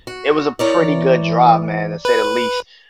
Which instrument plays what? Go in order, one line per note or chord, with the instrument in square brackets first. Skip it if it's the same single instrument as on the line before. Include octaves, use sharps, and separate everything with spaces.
[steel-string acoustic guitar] F#4
[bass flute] E4 [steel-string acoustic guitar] A#4 C#5 D5
[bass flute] E3
[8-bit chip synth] B4